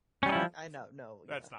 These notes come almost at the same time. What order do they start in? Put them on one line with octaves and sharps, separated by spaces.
C#4 G3 D#4 E4 F3